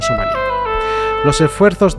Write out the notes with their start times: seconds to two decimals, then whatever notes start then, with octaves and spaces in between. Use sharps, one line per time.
0.02 E5
0.18 E5
0.35 C5
0.50 B4
0.66 A4